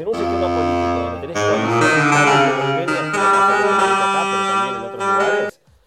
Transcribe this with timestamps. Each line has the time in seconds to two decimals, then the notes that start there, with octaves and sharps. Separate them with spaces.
0.14 F2
1.35 G#2
1.50 A2
1.66 A#2
1.81 D#3
1.97 D3
2.12 D3
2.26 C#3
2.42 C3
2.57 C#3
2.88 D#3
3.13 G#3
3.17 G3
3.33 G3
3.48 G#3
3.63 G3
3.78 G3
5.00 G3
5.19 G#3